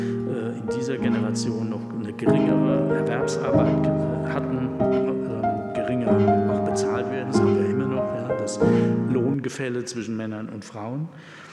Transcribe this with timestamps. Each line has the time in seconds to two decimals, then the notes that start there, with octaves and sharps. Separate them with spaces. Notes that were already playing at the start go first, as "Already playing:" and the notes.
Already playing: A#2 G3
0.68 A#4
0.99 A#2 G#3
2.26 C3 D#3 G#3 G#4
2.47 D#4
2.68 C#5
2.90 A#4
3.21 A#4
3.46 C#5
3.53 F2 C3 D#3 G#3 D#5
3.85 D#5
4.79 C3 G3 D#5
5.43 F5
5.76 D#5
6.06 G3 D#5
6.10 G#2
6.27 F5
6.49 D#5
6.70 G4
7.34 G#2 G3 F4
7.97 D#5
8.29 C5
8.60 A#2 F3 G#3 A#4